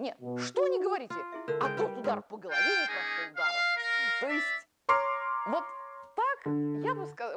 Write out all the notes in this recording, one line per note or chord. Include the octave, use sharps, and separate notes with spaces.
B2
F#4
F4
E4 G#4 E5
D3 A#4 E6
C#3 G#3 G5
G3 B4
G#2
F4 C5 G5
A#3 C#4 D#4 G#4
F5
A#4 F5
D5 E5
C#5 A#5 C6 D6 F6 C7
D3